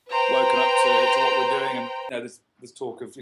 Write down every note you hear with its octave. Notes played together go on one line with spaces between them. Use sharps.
B4 C5 G5 A#5